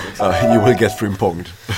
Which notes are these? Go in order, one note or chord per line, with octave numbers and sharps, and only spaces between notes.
F#5
D5
E5
F#5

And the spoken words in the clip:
Liksom. Ja, you will get frimponged.